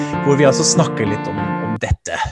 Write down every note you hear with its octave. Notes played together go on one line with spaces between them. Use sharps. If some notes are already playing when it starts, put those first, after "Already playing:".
Already playing: D3 D4
F3
A#3
D3
D4
F3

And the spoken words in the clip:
Hvor vi altså snakker litt om, om dette.